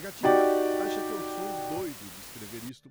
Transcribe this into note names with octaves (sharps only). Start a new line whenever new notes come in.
D#4 F#4 G4 D5